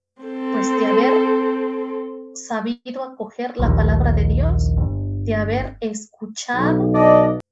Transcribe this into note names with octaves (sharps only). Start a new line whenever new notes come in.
C4 A4
A#1 D#2
G1
B1
D4 D5 D#5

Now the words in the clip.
pues de haber sabido acoger la palabra de Dios, de haber escuchado,